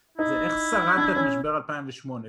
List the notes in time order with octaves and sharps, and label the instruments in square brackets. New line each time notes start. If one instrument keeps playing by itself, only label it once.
[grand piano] D#4 [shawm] E4
[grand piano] D4
C#4